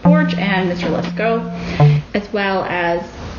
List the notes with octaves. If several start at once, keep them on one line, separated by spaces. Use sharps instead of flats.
F3
D3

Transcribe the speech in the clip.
Borch and Mr. Lesko, as well as